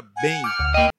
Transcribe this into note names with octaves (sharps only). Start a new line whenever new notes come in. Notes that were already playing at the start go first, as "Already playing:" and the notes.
F#5 G#5
D6 F6 G6
D2
A#3 D#5 G5